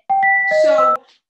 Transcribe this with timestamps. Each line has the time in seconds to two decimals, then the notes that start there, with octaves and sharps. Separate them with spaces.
0.10 G5
0.23 B6
0.51 D#5
0.78 E6